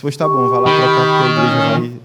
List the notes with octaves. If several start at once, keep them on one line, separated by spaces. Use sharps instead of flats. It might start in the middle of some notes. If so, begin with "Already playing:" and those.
G4 C#6
D#3 G5 B5
C#4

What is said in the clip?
pois está bom, vá lá trocar, porque a igreja vai